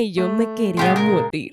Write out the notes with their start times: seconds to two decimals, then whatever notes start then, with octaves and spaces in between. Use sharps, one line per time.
0.17 A3
0.77 A#2 C#3 G#3 B3 G4 C6
0.96 A#4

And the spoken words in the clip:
y yo me quería morir.